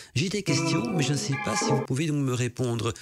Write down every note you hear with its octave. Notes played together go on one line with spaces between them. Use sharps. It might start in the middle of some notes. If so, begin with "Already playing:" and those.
C#3 E3 E4 B4 D6 E6
A#3 C4 F#4
G#3
G#5 C6 D6
A3 A#3 C4 D#4 G#4 A4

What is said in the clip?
J'ai des questions, mais je ne sais pas si vous pouvez donc me répondre.